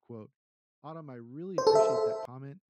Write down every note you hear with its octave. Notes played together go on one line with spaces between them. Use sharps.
C5
A4
E5